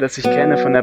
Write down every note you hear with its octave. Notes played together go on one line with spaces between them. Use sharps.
F#3 B3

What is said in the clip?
das ich kenne von der